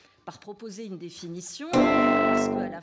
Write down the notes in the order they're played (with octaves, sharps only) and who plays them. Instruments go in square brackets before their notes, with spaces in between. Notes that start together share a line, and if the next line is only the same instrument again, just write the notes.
[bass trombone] G1 [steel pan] B3 D4 F4 [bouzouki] C4 [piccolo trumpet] E5